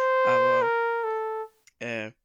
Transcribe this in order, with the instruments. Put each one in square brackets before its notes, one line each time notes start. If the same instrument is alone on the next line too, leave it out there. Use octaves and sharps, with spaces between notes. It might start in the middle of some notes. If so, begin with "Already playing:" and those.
Already playing: [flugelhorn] C5
A#4
A4